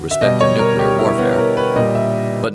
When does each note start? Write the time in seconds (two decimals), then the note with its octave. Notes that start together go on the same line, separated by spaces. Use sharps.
0.11 E5
0.21 B2 G3 D#5
0.41 C#5
0.59 A#4
0.79 G4
0.99 E4
1.18 B3
1.38 A#4
1.57 B4
1.76 A#2 G3 D#5
1.95 E5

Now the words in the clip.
respect to nuclear warfare, but